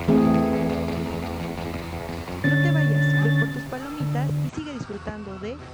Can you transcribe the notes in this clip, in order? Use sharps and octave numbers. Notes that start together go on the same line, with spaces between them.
E3 A3 C4 G#4
D3 C#4 A6
D3